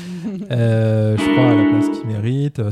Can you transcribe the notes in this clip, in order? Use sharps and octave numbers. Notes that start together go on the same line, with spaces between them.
G#3 D4 E4 F#4 A4 A#4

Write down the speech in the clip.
je crois à la place qu'il mérite.